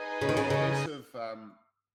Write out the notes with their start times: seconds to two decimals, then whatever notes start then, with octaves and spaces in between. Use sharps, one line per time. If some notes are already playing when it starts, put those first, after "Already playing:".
Already playing: D#4 G#4 B4 D#5 G#5
0.21 C#3
0.29 D#3
0.37 C#3
0.50 C#3